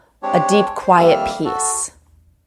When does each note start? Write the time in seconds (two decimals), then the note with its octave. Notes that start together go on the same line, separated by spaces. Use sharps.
0.23 G#3 C4 D4 G4 C#5
0.83 C5
0.98 F2 D#3 G3 A#3 E5 F6
1.45 F#4 A4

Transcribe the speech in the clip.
a deep, quiet peace